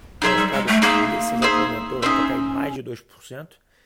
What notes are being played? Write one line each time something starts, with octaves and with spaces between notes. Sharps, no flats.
F#3 D#4 G#4 C5 E5
G3
G#3
A3
A#3 D#4 G#4 C5 E5
D#4 G#4 C5 E5
C#4 D#4 G#4 C5 E5